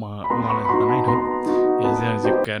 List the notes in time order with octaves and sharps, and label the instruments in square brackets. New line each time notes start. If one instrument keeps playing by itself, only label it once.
[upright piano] B5
[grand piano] B3 [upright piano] A#5 C6
[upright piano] B5 C#6
B5
[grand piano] D#4 F#4 [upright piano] A#5 C6
[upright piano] A5 B5
[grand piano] B3 [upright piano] A#5 C6
[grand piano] D#4 F#4
[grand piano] B3 [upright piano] A5 B5
[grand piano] D#4 G4 C5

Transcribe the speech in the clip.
ma, ma olen seda näinud ja see on sihuke,